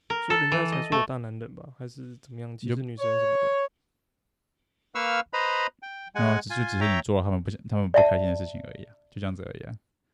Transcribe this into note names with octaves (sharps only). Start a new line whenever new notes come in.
A#4
A4
E3
D#5
A3
C#5
A#3 B4 F5 C#6 E6 F6
B4 C5 D#5 A#5 B5
G5
G#3 F#5 G#5
F4 G#5
C#5 E5 G5 A#5
D5 E5 A5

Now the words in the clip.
所以人家才说我大男人吧，还是怎么样歧视女生什么的。没有，这就只是你做了他们不想、他们不开心的事情而已啊，就这样子而已啊。